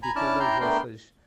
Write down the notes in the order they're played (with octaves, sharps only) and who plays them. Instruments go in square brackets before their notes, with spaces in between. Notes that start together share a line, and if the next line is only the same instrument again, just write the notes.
[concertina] G#5 A#5 B5
C#4 D4 E4 A5 D6 F6
E4 G5 A#5 C6
A3 B3 D4 A#4 G5 C6